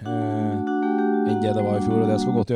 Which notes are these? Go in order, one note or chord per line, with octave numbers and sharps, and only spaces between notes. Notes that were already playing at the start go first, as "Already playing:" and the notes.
D4 F#4 F#5
A3
A3
F#4
D4 F#4 F#5
A3 G4 G5
A3 G4 G5
F#4
A#3 F#4 F#5
F#4
G3
D4
A#3 F#4 F#5
F#4
G3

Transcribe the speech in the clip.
eh, enn det det var i fjor. Og det skal godt